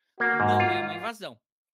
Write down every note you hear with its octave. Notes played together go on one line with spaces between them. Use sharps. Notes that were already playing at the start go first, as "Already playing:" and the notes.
A#3 F#4
G#2
F4